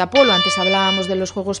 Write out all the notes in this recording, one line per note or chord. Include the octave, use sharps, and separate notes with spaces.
D5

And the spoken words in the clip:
Apolo, antes hablábamos de los Juegos